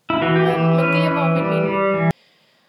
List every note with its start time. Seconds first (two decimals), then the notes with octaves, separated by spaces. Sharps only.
0.10 E4
0.22 E3 F#4
0.36 G4
0.50 E3
0.78 C#4 B4
1.08 E3
1.36 G3
1.65 G3
1.94 E3